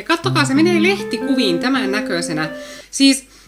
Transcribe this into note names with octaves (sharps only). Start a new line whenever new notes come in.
C3
G#3
A4
C4
C4
D5